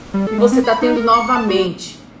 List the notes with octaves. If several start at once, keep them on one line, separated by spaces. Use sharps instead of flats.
G3
A4
G#3
C4
B5
D#4
A#4
C#7
A5
F#4